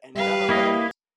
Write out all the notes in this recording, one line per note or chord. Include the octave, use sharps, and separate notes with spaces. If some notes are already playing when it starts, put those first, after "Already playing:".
G3 B4 F5
A#3 E4 D#5